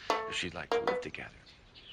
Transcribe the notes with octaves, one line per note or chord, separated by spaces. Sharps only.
A3
A#3
B3